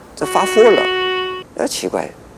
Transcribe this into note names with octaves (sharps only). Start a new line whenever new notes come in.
F#4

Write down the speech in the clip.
这发福了，呃，奇怪，